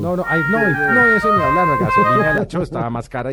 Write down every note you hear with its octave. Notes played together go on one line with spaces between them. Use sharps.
A#4
G#5
G5
A#4
D#5
C5
C5
D#5
G#5